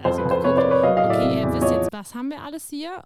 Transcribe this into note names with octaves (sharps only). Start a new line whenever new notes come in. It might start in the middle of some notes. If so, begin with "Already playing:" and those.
F2 C5
B4
F2
C5
C3 B4 C#5
C5 D5
A#3
B4 C#5
F#3 D#5 F5
D#5 F5
A2
D5 E5
C3
E2
F3 C#5 D#5